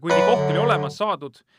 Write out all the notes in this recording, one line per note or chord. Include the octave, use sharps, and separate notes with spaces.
F#2 B4 F#5
D3